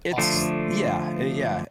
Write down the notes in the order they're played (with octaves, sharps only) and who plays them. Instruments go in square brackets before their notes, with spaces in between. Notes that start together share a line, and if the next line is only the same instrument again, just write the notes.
[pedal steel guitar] D3 F3 A3 D4